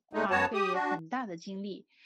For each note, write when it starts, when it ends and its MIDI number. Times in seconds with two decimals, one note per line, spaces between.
0.13 0.25 46
0.13 0.25 56
0.13 0.25 57
0.13 0.25 63
0.31 0.46 42
0.31 0.46 59
0.31 0.46 66
0.31 0.46 73
0.31 0.46 81
0.54 0.73 67
0.54 0.73 87
0.74 0.94 62
0.74 0.94 66